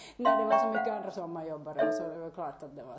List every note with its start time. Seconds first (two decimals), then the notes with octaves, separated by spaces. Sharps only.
0.25 C#4 E5 F5 C6
0.50 C#5 E5 G5 A#5 C#6
0.75 C5 F5 F#5
1.79 D#4 A4 C#5 E5